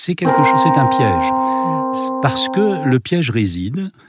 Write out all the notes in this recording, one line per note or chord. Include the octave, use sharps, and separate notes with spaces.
C4 A#4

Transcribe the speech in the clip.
quelque chose, c'est un piège, mm. parce que le piège réside,